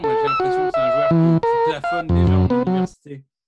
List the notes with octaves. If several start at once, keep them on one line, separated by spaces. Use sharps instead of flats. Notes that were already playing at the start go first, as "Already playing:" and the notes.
A4
E6
F#4
E5
E3
A#4
F5
F2
F#2
B3
F#3